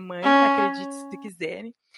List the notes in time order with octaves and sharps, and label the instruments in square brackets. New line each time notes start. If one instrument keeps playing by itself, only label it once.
[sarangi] C#4